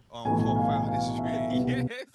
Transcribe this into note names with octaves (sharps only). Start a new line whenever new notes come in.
B1 A2 E3 B3 G#5
G#5
F5
G#5
F5
E5
C2 B2 B3